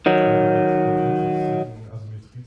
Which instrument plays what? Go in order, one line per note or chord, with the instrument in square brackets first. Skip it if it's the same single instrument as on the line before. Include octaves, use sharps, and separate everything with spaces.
[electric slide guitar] D#3 F#3